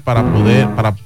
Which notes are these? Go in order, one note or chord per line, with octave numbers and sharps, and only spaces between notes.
B2
E2
G#2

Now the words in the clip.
para poder para